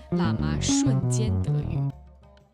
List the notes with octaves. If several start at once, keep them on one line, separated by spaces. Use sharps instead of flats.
F3
A2
D2
F#1
C#4
C3
B2
F#2
D3
D#1
C#3